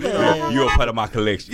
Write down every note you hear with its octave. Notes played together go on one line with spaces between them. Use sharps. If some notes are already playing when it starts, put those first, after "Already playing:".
D#3 D4 D#4
E4
E4
G#4 A5 B5 C#6 D#6